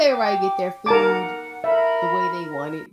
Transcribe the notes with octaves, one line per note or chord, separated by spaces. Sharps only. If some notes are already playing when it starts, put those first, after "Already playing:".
G5 D6
A#4 F#5 A5 D6
A#4 E5 B5
A#4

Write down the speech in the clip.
everybody get their food the way they want it